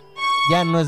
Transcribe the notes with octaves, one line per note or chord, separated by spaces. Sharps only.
C#6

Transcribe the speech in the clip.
ya no es